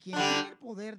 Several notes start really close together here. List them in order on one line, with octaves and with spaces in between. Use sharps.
D4 D3 G3